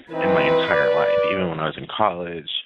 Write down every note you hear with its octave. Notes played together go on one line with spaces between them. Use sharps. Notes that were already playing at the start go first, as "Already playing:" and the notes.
E3 C4 D#4 B4
D5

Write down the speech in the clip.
in my entire life, even when I was in college.